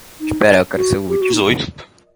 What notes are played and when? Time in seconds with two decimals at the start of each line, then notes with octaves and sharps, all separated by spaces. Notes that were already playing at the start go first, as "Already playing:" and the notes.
0.20 D#4
0.77 F#4
1.09 G4
1.21 F#4
1.33 D#4